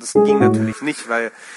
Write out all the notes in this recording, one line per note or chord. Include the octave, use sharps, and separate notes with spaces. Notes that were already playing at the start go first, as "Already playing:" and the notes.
G#3 G#4
G#4
A2 F#4